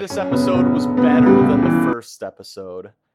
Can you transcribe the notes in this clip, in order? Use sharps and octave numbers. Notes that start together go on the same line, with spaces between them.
F#2 C#4
F#1 B3
F#1 B3
D3
C#3 B3
B3
C#2
G3
C#2
E3